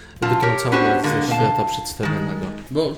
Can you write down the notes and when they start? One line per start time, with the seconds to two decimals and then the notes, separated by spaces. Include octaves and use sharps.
0.22 F#2 F4 A5
0.42 G4 A#4 C#5
0.72 B3 C#4 D4 F#4 G4 C5
1.04 D3 G#3 A#3
1.31 F5 A5
2.03 D#3 G#3